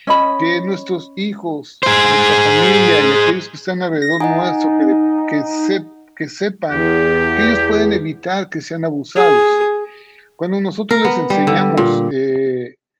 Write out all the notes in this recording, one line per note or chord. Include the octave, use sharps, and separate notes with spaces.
C#4 D#5 B5
G#4 C5
A#6
D#4 D#5 F#5 G#5
E2 G4
G#4
A#4
B3
G3
D3
A#2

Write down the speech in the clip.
que nuestros hijos, nuestra familia y aquellos que están alrededor nuestro, que, que, que sepan que ellos pueden evitar que sean abusados. Cuando nosotros les enseñamos eh,